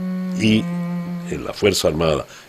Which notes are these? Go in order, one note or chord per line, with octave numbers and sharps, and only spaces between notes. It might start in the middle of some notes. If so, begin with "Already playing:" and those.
Already playing: F#3
F3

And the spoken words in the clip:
y en la Fuerza Armada